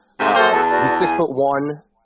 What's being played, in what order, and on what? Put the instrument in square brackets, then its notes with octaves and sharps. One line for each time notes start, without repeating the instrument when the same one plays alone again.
[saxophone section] G#2 C3 A3
[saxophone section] A#3 C5 [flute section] F#4 G#4 A4
[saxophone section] E2 [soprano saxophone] A5
[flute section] F#4 B4 D5
F5 G#5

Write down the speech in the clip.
Um, he's six foot one,